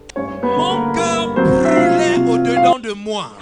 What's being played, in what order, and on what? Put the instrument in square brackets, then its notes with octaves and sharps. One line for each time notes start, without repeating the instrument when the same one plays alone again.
[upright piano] G2 C#4 C#5
B3 B4
D3
A#3 A#4
G2 A#3 A#4
F#3 C4 C5
E5
C2 F4 F5
C3
F4 F5